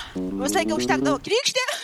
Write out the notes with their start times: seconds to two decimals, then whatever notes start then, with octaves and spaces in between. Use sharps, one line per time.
0.15 F#2
0.31 G2
0.48 G#2
0.59 G#2
0.65 A2
0.77 B2
0.89 C3
1.01 C#3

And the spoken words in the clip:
Visą laiką užtekdavo krikštė,